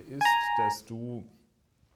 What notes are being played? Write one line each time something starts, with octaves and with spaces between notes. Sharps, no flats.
G#5 A#5